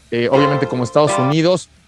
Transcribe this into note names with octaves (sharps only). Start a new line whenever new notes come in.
G3 F4 A4 C5
G3 F4 D5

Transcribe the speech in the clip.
obviamente como Estados Unidos,